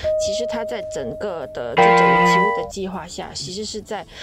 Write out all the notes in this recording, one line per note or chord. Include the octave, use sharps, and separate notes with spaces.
D#5
F3 A#4 D5 F5 G5 B5